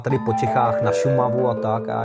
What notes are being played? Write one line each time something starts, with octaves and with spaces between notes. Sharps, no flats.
A3 A5
G5
A4 E5
D5
E4 B4
D5
A3
C5
A3 A4
A4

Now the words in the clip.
tady po Čechách na Šumavu a tak. A